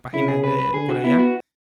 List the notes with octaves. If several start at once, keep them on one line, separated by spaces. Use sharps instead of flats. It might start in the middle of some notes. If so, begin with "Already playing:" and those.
C#3 E4
G#4
B4
B4
D3 G#4
F#4
B3 E4
F#4